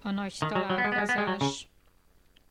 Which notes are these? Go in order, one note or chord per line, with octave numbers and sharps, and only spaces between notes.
D#3
F#3
F#3
B3
G#3
B3
G#3
B3
G#3
F#3
C#3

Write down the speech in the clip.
a nagy találkozás.